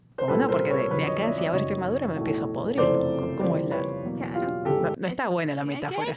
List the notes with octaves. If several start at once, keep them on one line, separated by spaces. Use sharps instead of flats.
C5
C2 A#2 G3 A4 B4
A#4 C5
B4 C#5
F2 D3 F#3 B4 C#5
C#5 D#5
D5 E5
D5 E5
F#1 F#2 D#3 F#3 C#5 D#5
B1 A2 E3 A3
F#1 F2 C3 E3 A3 C5 D5
F2 C#3 E3 G3 A#3 C5 D5
B4 C#5
E2 B2 F#3 A#3
F4 G4
G1 G2 D#3 G#3 G4 A4